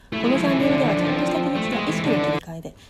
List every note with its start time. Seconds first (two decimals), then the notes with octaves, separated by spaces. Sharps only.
0.12 A3 E4
0.24 G#3
0.37 F3
0.48 E3
0.60 D3 D4
0.72 D3
0.85 E3 D4
0.97 F3 D4
1.08 C4
1.56 A3
1.72 G#3
1.88 E3
2.04 D3 D4
2.23 D4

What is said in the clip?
このチャンネルではちょっとした気づきや意識の切り替えで、